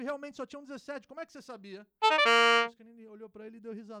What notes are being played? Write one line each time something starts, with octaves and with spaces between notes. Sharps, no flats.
A4
D#4
D5
A#3